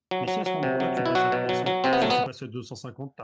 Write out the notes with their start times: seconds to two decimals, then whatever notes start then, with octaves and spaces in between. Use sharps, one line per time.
0.11 F#3
0.28 F#3
0.46 F#3
0.63 C3
0.80 F#3
0.97 B2
1.06 E4
1.15 F#3 F#4
1.32 B2
1.49 F#3
1.66 F#3
1.84 C3 C4
1.93 B3
2.02 F#3 A3
2.10 B3